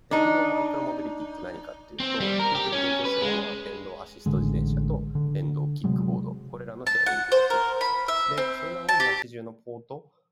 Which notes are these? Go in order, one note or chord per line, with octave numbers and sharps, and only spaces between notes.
D4 D#4
C4
G3
A#4
G4
C#4
B4
G#3
A1 D3 G#3
D3
C3 F#3 G#3
A5
F#5
C5
A#4
B5
E5
C4
A5
G4